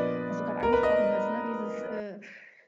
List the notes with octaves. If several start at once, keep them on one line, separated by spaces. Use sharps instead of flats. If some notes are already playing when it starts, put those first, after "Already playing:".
Already playing: A#2 F3 B3 D4 B4 D5 D#5
A#4
B4
D#5